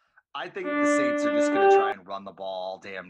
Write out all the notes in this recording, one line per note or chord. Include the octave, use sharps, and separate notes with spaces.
D4
D4
G4